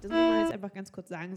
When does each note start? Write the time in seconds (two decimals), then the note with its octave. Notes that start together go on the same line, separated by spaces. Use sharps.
0.12 E4